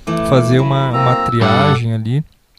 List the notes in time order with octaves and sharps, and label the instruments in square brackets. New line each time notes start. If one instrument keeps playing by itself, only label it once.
[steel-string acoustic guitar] E3 A3 [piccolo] D6
[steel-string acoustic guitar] F#3 [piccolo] B5
[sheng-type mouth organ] A#3 C4 A#5 [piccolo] E6
[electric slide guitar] G2 G3 [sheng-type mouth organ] A4 F#5 [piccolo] D6